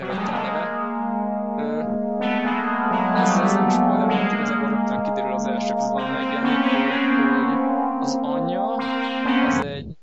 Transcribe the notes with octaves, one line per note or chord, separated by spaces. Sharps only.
F#3
G3
G#3
A3
G#3 A#3
A3 B3
G#3 A#3
F#3 G#3
G3 A3
G#3 A#3
A#3 C4
A#3 C4
B3 C#4
C4
B3 C#4
A#3 C4
A#3 C4
A#3 C4
B3 C#4